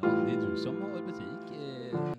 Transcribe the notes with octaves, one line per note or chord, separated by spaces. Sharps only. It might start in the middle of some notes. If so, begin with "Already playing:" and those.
A2 E3 G3 F4
D3 F3